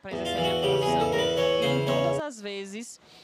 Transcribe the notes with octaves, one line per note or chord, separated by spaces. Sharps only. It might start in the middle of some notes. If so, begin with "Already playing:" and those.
E2
F4
E3
F#4
C#3 G4
G#4
E2
A4
E2 A#4
B4
E3 C#5
C#3 C5
E2 C#5